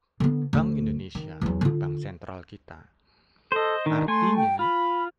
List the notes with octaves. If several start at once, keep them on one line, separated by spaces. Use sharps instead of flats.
D3 B3
D2
D#3
E2 F#3
D3 F4
A4 C5 D#5
D#3 D4
A3 G#5 C6
G5
F4 B5